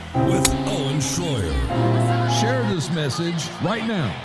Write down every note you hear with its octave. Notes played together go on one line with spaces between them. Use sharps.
C#3 G3 C4 E4 G5
A#2 G3 C4 E4 F5
E5
F5
G#5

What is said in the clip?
with Owen Shroyer. Share this message right now